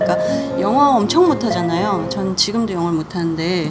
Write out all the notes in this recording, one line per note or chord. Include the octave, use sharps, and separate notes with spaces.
F3 D#5
A#3 C#4
F3
A#3 C#4
A#2
G#3 C4
A#2 F5
G#3 C4
C3